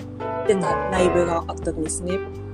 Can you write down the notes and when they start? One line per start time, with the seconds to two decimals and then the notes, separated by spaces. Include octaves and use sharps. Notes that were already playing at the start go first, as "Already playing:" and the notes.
0.20 A4 B4 E5
0.63 B4 C#5 D5 G#5 C6
0.95 C2 G#4 C5 F#5 E7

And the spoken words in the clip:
出たライブがあったんですね。